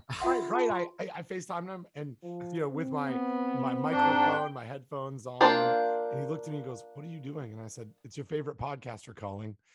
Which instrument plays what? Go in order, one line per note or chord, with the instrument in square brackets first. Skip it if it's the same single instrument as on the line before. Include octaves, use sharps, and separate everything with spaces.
[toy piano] F4 E5 F#5 C6
F4 G#4 A5
C6
[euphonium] F3
C4
[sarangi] B3
[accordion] G#2 D4 [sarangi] G5
[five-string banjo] A#3 D4 F4 C5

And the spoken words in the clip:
right right. I, I i facetimed him and you know with my my microphone my headphones on and he looked at me and goes what are you doing? And i said it's your favorite podcaster calling.